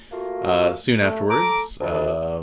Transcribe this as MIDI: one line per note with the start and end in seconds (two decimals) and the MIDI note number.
0.12 0.75 57
0.12 0.75 58
0.12 0.75 65
0.12 0.75 66
1.02 1.23 57
1.30 1.62 69
1.30 1.62 82
1.30 1.62 86
1.80 2.08 38
1.80 2.08 62